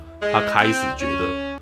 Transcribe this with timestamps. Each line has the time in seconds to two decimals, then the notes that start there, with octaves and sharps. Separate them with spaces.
0.22 G#3
0.60 C4
1.01 C#4